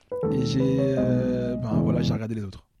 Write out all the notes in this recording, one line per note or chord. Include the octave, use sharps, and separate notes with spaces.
B4
D#2 D#3 G#3 C#4 A4
B4
C#5
B1 B2 G#3 D#5
E1 E2 C#3 E3 G#3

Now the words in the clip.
Et j'ai ben, voilà, j'ai regardé les autres.